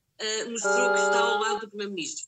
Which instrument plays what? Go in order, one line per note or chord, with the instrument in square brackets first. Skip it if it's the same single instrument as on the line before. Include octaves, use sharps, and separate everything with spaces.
[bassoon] G3 [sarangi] G#4 [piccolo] F6